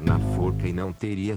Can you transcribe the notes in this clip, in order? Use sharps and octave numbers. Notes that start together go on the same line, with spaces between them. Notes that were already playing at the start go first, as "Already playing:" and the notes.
G#1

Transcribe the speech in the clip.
na forca e não teria